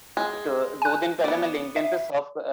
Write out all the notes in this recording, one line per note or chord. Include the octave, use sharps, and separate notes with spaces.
G#3
G#5 F#6
B3 D5
E5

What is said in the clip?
दो दिन पहले मैं लिंक्डइन पे सर्फ